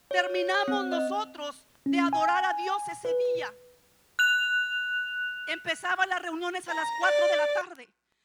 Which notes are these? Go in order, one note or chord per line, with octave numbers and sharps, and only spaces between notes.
C#5
C#5
C4
D#5
C#4
G#5
B4
F#6 F7
A#5
D5